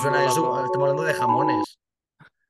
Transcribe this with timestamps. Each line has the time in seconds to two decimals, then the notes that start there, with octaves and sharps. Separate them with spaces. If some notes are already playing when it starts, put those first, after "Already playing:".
Already playing: A5 C#6
0.09 F#4 B4
0.69 F#4 A4 C#5
1.19 A5
1.29 D#4 F#4 B4 G#5 B5